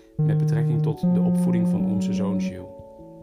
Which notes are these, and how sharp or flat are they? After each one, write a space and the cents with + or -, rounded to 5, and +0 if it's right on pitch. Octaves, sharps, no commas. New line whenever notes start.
D#3 -30
F3 +30
F#3 +20